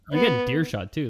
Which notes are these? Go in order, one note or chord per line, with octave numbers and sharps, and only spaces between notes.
B3